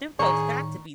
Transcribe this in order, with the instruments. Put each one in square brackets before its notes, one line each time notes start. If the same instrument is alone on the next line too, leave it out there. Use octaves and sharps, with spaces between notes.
[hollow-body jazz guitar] A2 D#3 [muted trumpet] G#4 [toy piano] D5 A#5 [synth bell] C#6